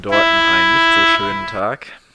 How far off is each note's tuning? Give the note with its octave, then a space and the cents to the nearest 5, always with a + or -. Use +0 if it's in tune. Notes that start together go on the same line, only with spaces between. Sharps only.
E4 +5